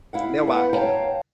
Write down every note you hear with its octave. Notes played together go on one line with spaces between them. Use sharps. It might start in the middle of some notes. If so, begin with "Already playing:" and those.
E4 F5 F#5
B3 F#5
C#5 F5 G5 A5 A#5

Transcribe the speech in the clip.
Léo Áquila.